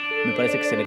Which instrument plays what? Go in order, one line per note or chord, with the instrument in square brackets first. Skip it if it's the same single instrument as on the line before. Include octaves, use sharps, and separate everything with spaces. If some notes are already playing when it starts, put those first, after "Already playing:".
Already playing: [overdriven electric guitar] D4
[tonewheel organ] A4
C5
D5
C5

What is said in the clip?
me parece que se le